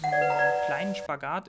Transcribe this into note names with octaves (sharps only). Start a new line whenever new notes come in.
F#5
D5
B4
A#5
D5